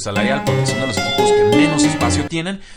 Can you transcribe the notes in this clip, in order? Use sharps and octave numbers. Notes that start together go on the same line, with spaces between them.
G#3
C3
E5
F5
G#4
D4
D#3
F2